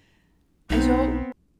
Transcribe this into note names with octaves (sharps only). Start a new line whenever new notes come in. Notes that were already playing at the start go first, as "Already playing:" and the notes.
B1 B3 C4 D#4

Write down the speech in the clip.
En zo